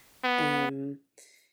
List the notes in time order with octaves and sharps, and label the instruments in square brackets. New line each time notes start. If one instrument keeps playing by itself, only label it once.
[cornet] B3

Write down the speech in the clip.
eh,